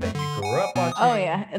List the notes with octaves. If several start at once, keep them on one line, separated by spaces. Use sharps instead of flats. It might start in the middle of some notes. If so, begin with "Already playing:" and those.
F2 A3
D3 C6
F#5 G#5
B2 B3 G#5
D#6